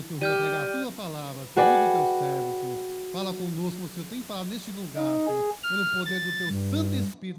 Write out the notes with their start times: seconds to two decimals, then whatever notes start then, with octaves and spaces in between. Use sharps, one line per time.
0.21 G3 G4 F6 G6 D#7
1.56 F#4 G#4 B4 D5 F#5 G5
4.96 D#4
5.27 G#4
5.64 F6
6.06 A6
6.50 G2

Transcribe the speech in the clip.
o teu filho vai pregar a tua palavra, Senhor. Usa o teu servo, Senhor. Fala conosco, como o Senhor tem falado neste lugar, Senhor. Pelo poder do teu Santo Espírito,